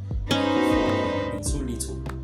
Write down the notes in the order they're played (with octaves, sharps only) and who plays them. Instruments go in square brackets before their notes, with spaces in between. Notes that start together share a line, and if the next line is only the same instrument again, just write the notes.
[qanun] C#4 [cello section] D#4 [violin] B4 C5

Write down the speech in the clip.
you know for i mean so little